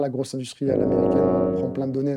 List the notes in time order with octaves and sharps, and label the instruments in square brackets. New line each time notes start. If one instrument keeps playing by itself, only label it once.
[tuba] G#1 [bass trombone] F#2